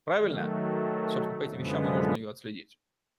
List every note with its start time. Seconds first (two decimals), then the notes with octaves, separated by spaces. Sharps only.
0.18 D#3 F#3 A3
1.48 F#2 D3 F3 G#3 B3